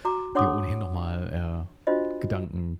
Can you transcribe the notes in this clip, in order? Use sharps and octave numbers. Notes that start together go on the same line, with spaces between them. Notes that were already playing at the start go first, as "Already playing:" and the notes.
F#4 A#5 D6
D4 C#5 F#5 C6 D6 D#6
D4 F4 F#4 C5 D#5